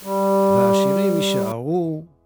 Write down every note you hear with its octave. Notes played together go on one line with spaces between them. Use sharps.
G3